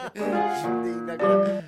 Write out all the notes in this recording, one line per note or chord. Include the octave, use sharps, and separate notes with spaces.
G#3 D4 G4
F4 G#4 F#5
A#2 F4
F3 G3 G4 D5